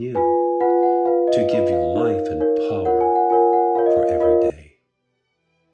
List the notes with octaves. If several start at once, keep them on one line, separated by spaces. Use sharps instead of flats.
F4 B4 G#5
F4 B4 F#5
F#5
F4 B4 F5
D#5
F4 B4 D#5
F5
D#4 A#4 C#5
D#4 A#4 C#5
F4 A#4 C#5 F#5
G#5
F#5
F4 A#4 C#5 G#5
F#5
F4 A#4 C#5 F5
D#5
F5
F4 A#4 C#5 D#5